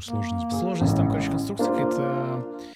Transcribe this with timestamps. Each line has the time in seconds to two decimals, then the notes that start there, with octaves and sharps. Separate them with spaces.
0.09 A#3
0.53 G#4
0.81 A1 G#3
1.59 A#3 D4 F4 C5